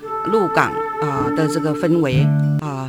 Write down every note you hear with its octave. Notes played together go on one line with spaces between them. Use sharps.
A4
C#4 D4
D3 A3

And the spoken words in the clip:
鹿港啊、呃、的这个氛围啊。